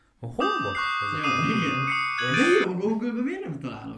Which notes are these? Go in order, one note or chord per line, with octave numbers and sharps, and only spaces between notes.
D6 D#6 G6
C#6 F#6 C7
D6 D#6 C7 D#7
D#6 C7 C#7
F#6 G#6 F#7
G6 A6 D7 D#7